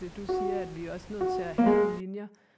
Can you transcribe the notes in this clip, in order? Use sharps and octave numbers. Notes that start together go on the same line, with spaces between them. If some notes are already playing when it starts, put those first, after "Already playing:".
F#4
F#4
A#3
G#3